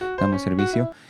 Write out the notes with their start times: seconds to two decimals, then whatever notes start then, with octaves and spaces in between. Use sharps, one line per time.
0.01 F#4
0.18 C5
0.32 C#4
0.59 F#4
0.73 E4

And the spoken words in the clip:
Damos servicio.